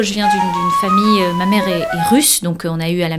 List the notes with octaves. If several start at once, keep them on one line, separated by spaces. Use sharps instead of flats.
G#5
A#5
C#6
D#6
C#6
B5
C#5
D#5
E5
F#5
G#5